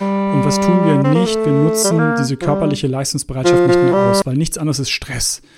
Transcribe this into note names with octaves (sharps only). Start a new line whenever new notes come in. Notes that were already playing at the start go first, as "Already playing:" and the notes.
Already playing: G3
C4
A#3
A3
G3
A3
A#3
F3
G3
F3
F3
G3